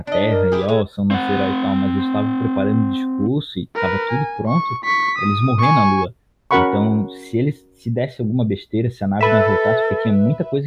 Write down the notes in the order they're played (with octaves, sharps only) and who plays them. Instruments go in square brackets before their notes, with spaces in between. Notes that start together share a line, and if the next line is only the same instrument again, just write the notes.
[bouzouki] D4 D#5 [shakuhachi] D5
[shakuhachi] A#4
[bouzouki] E4 G4 G#4
[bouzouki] G#3 [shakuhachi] A4
[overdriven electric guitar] C4 F#5
[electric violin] A#4 B4
G#5
C#6
C#6 B6
D#6
G#5 C#6
[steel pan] C#4 F#4 A#4 F#5 B5 C#6
[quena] A4 [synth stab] B4 E5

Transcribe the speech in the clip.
a Terra e ó, oh, são nossos heróis e tal, mas eles estavam preparando um discurso e estava tudo pronto para eles morrer na Lua. Então, se eles se desse alguma besteira, se a nave não voltasse, porque tinha muita coisa